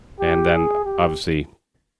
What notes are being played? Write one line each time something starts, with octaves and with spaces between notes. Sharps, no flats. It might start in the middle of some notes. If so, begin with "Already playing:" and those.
G4
G#4
G4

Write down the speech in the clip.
and then obviously